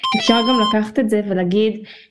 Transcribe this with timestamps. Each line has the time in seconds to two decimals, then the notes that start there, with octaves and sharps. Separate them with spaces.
0.05 C6
0.13 G5
0.20 E5
0.28 C6